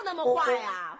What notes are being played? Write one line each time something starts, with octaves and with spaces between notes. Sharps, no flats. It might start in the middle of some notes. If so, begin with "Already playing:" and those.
B3
B3